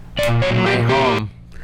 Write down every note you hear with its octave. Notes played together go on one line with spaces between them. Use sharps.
A#2 D5
F#3 C#5
A#2 G4
A#3 G4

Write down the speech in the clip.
my home.